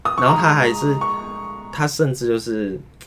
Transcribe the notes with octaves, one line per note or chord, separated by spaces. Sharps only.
D#6
C#6
G#2 G#3 A#5
C#6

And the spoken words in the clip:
然后他还是他甚至就是